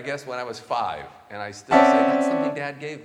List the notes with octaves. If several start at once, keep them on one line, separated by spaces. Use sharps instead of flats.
C4 C#4 D5 E5 F#5 A5